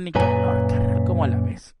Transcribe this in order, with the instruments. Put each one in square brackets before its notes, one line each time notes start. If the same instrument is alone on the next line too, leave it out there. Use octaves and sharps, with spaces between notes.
[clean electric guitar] F#2 A#2 B4 C#5 G#5 A#5